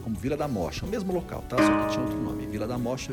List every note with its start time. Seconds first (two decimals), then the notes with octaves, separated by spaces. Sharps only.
1.58 G#2 G#3 D5 D#5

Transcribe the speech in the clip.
como Vila da Mocha, o mesmo local, tá? Só que tinha outro nome. Vila da Mocha